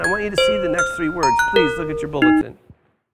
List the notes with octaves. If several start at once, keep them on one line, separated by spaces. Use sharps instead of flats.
G#6
C5
F6
A#5
F#6
A#4
D#4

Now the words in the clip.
I want you to see the next three words. Please look at your bulletin.